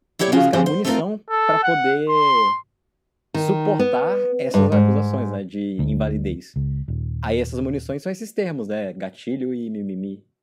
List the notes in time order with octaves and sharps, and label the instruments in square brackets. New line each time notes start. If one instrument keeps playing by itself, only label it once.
[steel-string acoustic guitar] F#3 E4 G4 C#5 D5
C#3 F3 C#4 F4 F#4
F3 G#3 C4 E4 G4 C5
C5
A3 C4 D4 D#4 F4 A#4
[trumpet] A4
F#5
C6
[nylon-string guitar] D#3
B3
G2
G#2
[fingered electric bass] D2
C#2
D#1